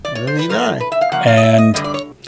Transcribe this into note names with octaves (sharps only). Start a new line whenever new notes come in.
D5
C#5
C5
B4
A2 F3 A3 A#4
B4
E5
F5
C#3 F3 A#3 F#5
F5
D#5
E5
D#5
G2 D3 G3 D#5
D5
C#5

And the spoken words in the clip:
Then they die. and